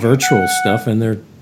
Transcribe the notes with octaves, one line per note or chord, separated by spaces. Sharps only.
F#5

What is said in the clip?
virtual stuff and they're